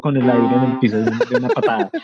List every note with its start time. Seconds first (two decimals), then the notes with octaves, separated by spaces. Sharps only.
0.22 C3 G4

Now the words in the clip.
con el aire en el piso de una patada.